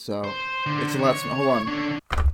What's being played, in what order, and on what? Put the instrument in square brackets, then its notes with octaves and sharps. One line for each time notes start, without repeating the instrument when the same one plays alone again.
[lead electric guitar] C5
D3
C#5
D3 D4